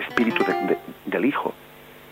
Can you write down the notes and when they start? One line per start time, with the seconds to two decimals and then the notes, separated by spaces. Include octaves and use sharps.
0.10 B3
0.20 E4
0.30 F3
0.40 G4
0.50 F4